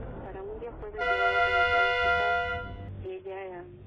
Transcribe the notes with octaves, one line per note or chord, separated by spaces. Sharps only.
B4 F5